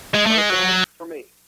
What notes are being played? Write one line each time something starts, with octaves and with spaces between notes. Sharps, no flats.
G#3
A3
G#3
F#3